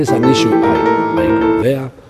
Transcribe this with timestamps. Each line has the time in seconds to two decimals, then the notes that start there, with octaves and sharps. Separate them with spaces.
0.07 A2 G4
0.23 A2 A4
0.37 E3
0.52 E3 G4
0.63 A#4
0.67 A2
0.75 A4
0.82 A2 A#4
0.97 E3
1.12 E3
1.17 C5
1.27 A2 A#4
1.41 A2 A4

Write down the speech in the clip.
is an issue, I, I go there.